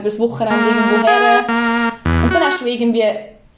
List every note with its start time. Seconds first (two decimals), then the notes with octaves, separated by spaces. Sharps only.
0.50 A#3
1.07 G#4
1.49 A#3
2.05 E2
2.31 F#4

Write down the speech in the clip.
über das Wochenende irgendwo her. Und dann hast du irgendwie